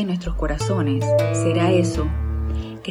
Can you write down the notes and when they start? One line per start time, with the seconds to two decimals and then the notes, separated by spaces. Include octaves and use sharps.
0.26 G1
0.60 A2 A4
1.01 D4
1.19 D#3 E3 E4
1.94 D2 A2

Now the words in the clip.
en nuestros corazones, ¿será eso que